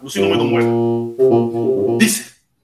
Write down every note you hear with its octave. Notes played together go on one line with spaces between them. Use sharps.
G2
A#2
A#2
C3
A#2
A#2
C3
G2
C3
A#2